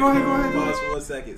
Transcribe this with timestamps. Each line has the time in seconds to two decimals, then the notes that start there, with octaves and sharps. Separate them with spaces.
0.13 C#3 F3 A3 D4 C5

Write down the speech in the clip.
go ahead, go ahead, go Pause ahead. for one second.